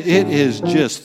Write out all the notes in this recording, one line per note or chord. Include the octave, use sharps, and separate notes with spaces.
A2 G#3 D4 F#4
F3 B3 F4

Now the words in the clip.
it is just